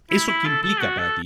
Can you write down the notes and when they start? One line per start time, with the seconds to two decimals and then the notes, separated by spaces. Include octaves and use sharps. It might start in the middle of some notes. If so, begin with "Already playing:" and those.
0.10 E4
0.28 E4
0.46 A4
0.63 A4
0.81 F#4
0.98 A4